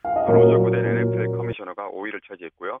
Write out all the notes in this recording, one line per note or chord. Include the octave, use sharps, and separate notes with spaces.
F5
D#5
A#2 F#3 C#4 A#4 C#5
A#2 F#3 C#4